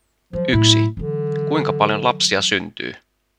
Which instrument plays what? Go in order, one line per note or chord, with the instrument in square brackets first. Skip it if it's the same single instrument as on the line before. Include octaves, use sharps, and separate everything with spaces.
[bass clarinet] F3 [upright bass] F#3
[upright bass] A2 F#3 [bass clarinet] E4
[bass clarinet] D3 [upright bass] E3 F#3